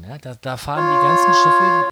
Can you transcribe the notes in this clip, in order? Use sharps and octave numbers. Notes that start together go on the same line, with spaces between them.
F4 C#5